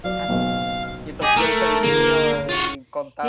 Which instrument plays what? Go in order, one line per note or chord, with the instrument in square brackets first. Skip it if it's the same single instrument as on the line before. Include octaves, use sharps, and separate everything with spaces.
[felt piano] F#3 D5 [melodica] F5
[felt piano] F#1 B1
[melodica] G4 D#5 [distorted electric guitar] G#4
[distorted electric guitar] A3 [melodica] A#4
[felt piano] D3 G#4 [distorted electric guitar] A#3
[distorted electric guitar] F4 F#4 [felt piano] D#7